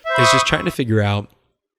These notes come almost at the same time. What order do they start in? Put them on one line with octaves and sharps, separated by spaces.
E5 C5 B5 C#6 D#6